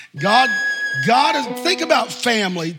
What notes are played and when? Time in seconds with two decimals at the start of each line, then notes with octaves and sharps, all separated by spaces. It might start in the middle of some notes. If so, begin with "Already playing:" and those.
0.20 G#6
1.13 A5
1.47 B3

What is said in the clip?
God, God is, think about family.